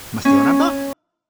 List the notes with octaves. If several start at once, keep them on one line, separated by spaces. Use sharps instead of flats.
C#4